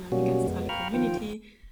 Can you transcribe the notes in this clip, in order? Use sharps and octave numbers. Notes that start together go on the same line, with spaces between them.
B2 F#3 G3 A#3 C#4 F#4
F2 G#3 B3
F5 G5 A#5 B5 C#6 F6
D#3 F3 F4 G5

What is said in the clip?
Wir haben eine ganz tolle Community,